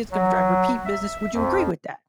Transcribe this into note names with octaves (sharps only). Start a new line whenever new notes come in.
F#3
E5
F2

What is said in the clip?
It's going to drive repeat business. Would you agree with that?